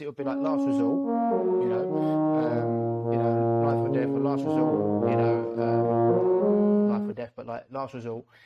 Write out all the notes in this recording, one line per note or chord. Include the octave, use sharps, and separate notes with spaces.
C#4
A#3
F#3
D#3
A#2
A#2
C#3
D#3
G#2
A#2
A#2
A#2
F#3
G#3